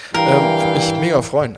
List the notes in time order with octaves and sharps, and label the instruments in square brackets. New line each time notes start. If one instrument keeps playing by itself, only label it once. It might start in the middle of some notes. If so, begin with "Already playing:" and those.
[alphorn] G2 [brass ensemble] E3 [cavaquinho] A#4 [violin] F5 G5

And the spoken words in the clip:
ähm, würde mich mega freuen.